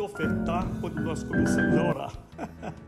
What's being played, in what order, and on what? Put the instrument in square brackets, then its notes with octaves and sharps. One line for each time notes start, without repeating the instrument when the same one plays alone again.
[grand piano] F6
A#1 A2 F#3 A#3 F#6
D2 C3 F3
C#2 B2 G#3 B3 F#6
F#1 E2 C3 E3 G3 G6
F#6
G6
D3 F3 A#3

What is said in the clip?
ofertar quando nós começamos a orar.